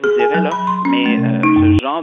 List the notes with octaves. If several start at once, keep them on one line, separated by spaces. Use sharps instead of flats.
G#4
G#5
F#3
B5
C6
C#4
A3
C3
D#4
F#2